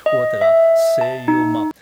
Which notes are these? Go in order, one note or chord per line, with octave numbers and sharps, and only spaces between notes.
D#5
E5
A5
D#4